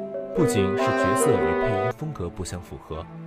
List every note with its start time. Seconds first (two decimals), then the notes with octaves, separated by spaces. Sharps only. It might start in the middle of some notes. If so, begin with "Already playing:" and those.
Already playing: G4 E5
0.14 C#5
0.35 B3 A#4
0.57 G4
0.78 C4 E5
0.99 C#5
1.20 B3 A#4
1.41 G4
1.62 E5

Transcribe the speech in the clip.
不仅是角色与配音风格不相符合，